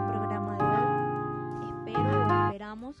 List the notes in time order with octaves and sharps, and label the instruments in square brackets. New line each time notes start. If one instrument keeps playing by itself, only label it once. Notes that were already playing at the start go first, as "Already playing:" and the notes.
Already playing: [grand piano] G#2 G3 D4 [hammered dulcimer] F4 G4
[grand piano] C3 D#3 A#3 D4 [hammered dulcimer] G#4
[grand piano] G#2 D#3 A#3 [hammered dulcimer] G#4
[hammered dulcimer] G#4
F4